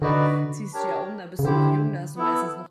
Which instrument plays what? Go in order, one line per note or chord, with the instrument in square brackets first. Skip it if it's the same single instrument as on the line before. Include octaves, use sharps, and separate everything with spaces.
[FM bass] D3 [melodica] D#4 F#4 B4 D5
[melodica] D4 G4 A#4 C#5
[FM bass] C#3
[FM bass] D3 [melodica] E4 G4 C5
[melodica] B3 E4 A4